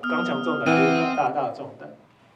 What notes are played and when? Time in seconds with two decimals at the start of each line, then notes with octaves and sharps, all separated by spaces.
0.03 B3 D#6 F6
0.66 E3 C4 F#5 D#7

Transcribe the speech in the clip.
刚强壮胆就是大大壮胆。